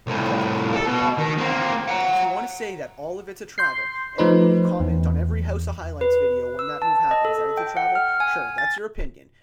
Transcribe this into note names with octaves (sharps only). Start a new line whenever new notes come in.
C2 A2
A4 A#4
B2
D#3
A#3 C4
F#5 A#5
C6 G6 C7
F3 A3 D#4 B4 C5
E2
B4
E6
A5
D#5
A4
G5
F#5
F6
G#5
A6